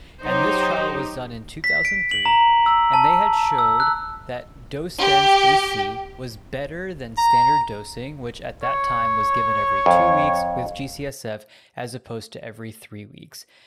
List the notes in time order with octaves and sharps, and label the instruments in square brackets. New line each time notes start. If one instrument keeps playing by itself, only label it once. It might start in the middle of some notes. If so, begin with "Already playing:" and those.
[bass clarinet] F#3 [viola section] D#4 G4 [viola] C5
[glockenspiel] B6
D7
F#7
A#5
E6
A5
E6
F#6
[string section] G4
[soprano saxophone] A#5
[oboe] C#5
[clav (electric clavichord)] F2